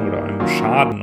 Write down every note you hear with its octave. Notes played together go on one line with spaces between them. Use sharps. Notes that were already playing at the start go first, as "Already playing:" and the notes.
Already playing: E3 G3 A#3 D#4 G4
D#3 F#3 A#3 C#4 F4